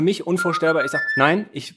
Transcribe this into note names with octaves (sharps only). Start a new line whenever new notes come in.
F6
D#6
F6
F6
A6
A6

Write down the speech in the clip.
mich unvorstellbar. Ich sage, nein, ich